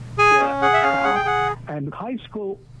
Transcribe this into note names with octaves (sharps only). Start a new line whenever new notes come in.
G#4 G#5
C#4
G#4 F#5
E5
C#4 F5
G#4 F#5
G5
G#4 F#5